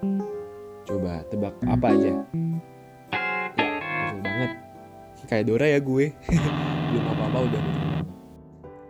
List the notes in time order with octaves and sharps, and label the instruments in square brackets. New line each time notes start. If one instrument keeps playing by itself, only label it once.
[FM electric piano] G3
G#4
C5
A#1 B2
G#3 C#4 E4 F#4 C#5 D5
E3
[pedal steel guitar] F#3 F#4 G#4 C5 F6
D4 G#4 A4 C#5 D#5
D#3 F4 C5 C#5
E4
[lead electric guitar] E2 D3